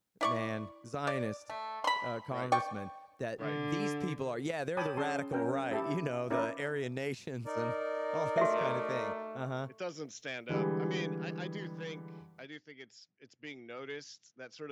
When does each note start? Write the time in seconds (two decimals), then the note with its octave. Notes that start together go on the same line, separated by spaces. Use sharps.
0.21 E4 D5 C#6
1.07 D5
1.50 A3
1.84 B5 C6
2.52 D5 G5 C#6
3.40 D3
4.77 C#5 G5 A5 B5 D6 D#6
4.97 C#4 G#4 A5 C6
5.33 C#4 A#4 G5
5.71 E4 G4 A5
6.30 C#4 D#4 E4 A#4 D5
7.46 D#4 A#4 D5
8.37 A3 F#4 E5
10.49 D3 E3 G3 G#3